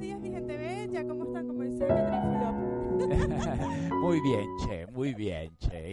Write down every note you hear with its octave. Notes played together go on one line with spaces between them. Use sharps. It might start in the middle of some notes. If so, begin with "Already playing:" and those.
Already playing: C#2 E4
B2
B2
B2
B3
B2
C#5
C#2 E5
F#5
C#2
A5
B2
F#3
F#1
C#4
F#2 B5
F#2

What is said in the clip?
días, mi gente bella. ¿Cómo están? Como dice Catherine Fulop. muy bien, che, muy bien, che.